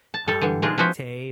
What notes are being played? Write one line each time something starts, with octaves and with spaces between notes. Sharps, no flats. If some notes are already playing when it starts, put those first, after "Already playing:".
A5
G3 A4
D3 E3 G3
G#3 D4 D#4 F4 G#4
F3 B3 C#4 F#4 C5 E5